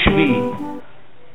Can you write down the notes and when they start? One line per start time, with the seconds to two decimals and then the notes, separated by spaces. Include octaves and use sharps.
0.07 G3
0.27 B3
0.59 D4